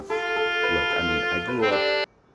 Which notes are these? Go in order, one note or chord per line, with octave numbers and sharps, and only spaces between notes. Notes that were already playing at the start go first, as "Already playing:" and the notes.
Already playing: G4
F4 A4
A4
B4
A4
B4
C4 A4
D4 G4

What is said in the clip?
f- look, I mean, I grew up